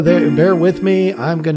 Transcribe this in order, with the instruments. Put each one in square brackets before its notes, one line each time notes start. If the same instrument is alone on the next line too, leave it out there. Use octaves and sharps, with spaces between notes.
[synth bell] A#3 D4 F4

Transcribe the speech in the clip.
there, bear with me. I'm going